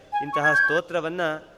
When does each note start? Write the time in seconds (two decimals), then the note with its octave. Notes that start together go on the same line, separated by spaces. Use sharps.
0.12 G#5
0.33 C#6
0.44 G#6
0.54 G6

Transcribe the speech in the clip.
ಇಂತಹ ಸ್ತೋತ್ರವನ್ನು